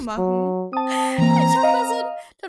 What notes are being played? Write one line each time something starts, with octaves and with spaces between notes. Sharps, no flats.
F#3
C4 A5 D#6
E3 A#3 A#5
D#5 F5